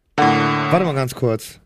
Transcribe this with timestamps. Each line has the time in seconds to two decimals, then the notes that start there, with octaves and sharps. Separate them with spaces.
0.18 A2 D3 A#3 F#5